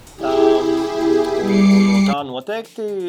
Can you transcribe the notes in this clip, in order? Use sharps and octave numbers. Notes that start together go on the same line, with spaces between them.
E4 G4 G#4
G3 D6 C7 C#7